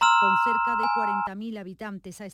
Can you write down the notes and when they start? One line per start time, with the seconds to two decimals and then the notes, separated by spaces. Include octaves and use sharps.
0.01 A#5 C6 E6 F6 E7
0.83 G#5